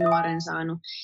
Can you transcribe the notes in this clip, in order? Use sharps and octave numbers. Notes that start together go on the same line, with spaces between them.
E5
D#6
G#5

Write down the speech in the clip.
nuoren saanut